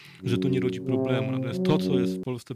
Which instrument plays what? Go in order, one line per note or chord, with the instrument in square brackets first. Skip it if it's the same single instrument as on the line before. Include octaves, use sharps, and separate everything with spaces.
[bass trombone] F#2
C3
F#3
F#2